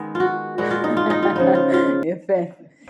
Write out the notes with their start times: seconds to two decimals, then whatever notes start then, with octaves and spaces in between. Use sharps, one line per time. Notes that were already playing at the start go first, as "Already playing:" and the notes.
Already playing: D#3 G#3 B3
0.15 F4
0.20 F#4
0.58 A#2 G#3 B3 F#4
0.71 F4
0.84 D#4
0.97 F4
1.10 D#4
1.22 F4
1.35 C#3 F3 B3 D#4
1.55 F4
1.74 F4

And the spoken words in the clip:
חכם. יפה.